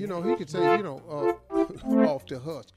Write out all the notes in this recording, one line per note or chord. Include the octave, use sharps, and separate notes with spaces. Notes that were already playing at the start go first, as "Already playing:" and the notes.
F4 A4
F4 A4
F4 A4
E4 G4
A3 C4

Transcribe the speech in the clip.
You know, he could say, Yeah. you know, uh, off the husk.